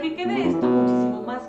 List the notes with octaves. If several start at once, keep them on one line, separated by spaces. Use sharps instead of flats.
A#2
C3
F2
E3
B2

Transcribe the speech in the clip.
que quede esto muchísimo más